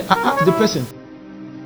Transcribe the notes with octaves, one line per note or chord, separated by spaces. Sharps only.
A#4
C#4
C#5
E4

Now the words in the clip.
I asked the person,